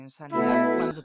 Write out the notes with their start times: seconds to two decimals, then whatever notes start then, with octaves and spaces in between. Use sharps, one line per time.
0.33 B2 A3 E4